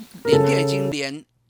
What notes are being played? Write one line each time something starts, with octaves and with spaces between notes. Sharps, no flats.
A#4
C#3 A4